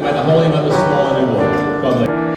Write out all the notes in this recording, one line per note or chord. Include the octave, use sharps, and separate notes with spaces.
A#3 D4 G4
C#3 F#3 C#4 G4 B4
D3 A#3 D4
E3 A#3 D4 A#4